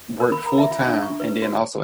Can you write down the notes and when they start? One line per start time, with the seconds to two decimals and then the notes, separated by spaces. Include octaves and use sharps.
0.20 A#4
0.32 B5
0.46 A#5
0.58 E5
0.71 F4
0.86 D4
1.03 C#6
1.20 B4
1.42 F#4